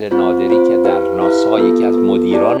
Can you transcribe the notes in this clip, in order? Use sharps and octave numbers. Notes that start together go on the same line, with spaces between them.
C4 F4 C5
C4 F4 C5
E4 G4 B4 F5
E4 G4 B4 F5
B3 F4 A4
B3 F4 A4
E4 G4 D5 A5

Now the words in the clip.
نادری که در ناسا یکی از مدیران